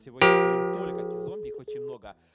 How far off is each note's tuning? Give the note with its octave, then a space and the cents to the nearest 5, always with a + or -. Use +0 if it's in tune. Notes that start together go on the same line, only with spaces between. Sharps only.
F3 +30 G4 +0 A#4 +40